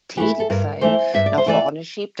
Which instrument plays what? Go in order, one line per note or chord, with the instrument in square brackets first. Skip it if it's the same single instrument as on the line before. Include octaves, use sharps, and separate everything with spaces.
[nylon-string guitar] E3 G4
A3 E4
A4
G2 A#4
E3 A3 E4 C5
G2 E5
D5
C5
E3 A3 E4 D5